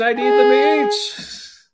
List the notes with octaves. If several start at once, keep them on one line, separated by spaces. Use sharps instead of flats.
G#4